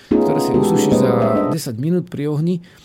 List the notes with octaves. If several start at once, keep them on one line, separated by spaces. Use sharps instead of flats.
A3 B3 C#4 D#4 F4 G#4
E3 G#3 B3 F#4 G4 A4
G3 A3 C#4 D#4 G#4
G3 A3 B3 B4 C5 D#5
A3 C5 E5
D4 D#5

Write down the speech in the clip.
ktoré si usušíš za 10 minút pri ohni